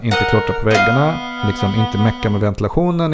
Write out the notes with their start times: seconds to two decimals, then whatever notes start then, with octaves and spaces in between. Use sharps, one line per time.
0.11 A#4 D#5 F#5
0.71 B3 D#5 F5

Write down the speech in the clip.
inte klottrade på väggarna, liksom inte mecka med ventilationen,